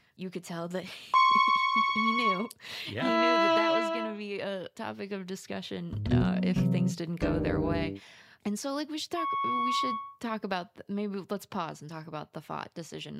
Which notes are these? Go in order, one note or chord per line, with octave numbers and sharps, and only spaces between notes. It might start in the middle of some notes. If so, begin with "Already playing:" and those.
C6 C#6
E4
G#2
E2 B2
F#3 B3
C3 E3 F#3
F#1 D2 G2 D#3 D4
C#6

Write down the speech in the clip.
you could tell that he knew. Yeah. He knew that that was going to be a topic of discussion uh, if things didn't go their way. And so, like, we should talk. We should talk about the, maybe let's pause and talk about the Pfaadt decision.